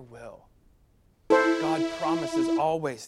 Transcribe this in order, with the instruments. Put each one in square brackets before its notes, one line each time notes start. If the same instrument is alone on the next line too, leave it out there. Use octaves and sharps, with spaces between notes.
[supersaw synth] E4 [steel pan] A4 C5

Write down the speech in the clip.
will. God promises always